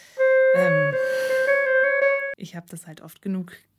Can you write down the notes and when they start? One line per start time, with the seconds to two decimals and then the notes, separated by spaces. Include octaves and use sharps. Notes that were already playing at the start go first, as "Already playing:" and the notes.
0.19 C5
0.55 C#5
0.92 C5
1.29 C5
1.47 C#5
1.66 C5
1.84 C#5
2.01 C#5